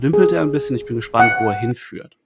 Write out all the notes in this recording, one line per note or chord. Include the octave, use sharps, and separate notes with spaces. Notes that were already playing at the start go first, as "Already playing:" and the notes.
G#4
F#5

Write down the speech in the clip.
dümpelt er ein bisschen. Ich bin gespannt, wo er hinführt.